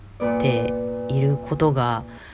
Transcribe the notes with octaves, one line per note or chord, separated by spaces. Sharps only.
A#2 B3 D5